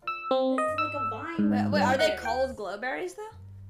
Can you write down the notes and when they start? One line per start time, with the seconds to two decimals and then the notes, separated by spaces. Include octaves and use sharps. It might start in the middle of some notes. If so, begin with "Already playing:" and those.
0.07 E6
0.31 C4
0.58 D#5
0.78 E6
1.39 G#2
1.72 G2
1.99 F#5
2.25 G5